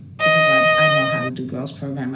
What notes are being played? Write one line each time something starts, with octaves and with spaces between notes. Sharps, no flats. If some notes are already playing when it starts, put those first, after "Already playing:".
D#5